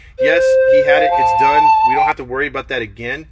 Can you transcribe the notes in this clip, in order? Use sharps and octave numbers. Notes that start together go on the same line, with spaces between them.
C5
F5
A5
G5